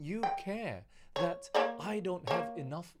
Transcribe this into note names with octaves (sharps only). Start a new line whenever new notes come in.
G5
C#5
A#3 C#5 D5
A#3 C#5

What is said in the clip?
you care that I don't have enough